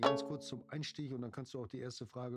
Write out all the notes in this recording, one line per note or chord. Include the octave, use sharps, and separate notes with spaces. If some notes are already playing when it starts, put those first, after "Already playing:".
C#3 A3 C#5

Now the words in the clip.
ganz kurz zum Einstieg und dann kannst du auch die erste Frage